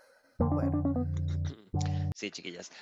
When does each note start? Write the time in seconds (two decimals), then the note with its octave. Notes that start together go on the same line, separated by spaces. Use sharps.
0.40 F2 D3 A#3
0.52 D4
0.62 C#4
0.74 D4
0.85 C#4
0.96 B3
1.74 F#2 D3